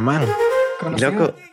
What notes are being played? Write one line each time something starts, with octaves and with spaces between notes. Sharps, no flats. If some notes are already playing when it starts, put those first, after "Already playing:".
A#4
G#4
A#4
C5